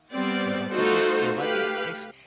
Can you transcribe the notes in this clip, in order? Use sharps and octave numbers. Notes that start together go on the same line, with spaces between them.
G3 B3 C4 D5
A3 D#4 F4 F#4 A4 C5
A3 G4 B4 F5